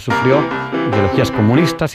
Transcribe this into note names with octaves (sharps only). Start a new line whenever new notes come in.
C2 A#3 A#4
C3 E3
C2
C3 E3
C2 C3 C4
C3 E3
C2
C3 E3